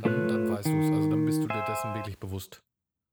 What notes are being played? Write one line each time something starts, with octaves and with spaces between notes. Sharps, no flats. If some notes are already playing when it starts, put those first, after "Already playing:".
A3 F4 B4 C#5 F#6
D#3
C5 E5 G#5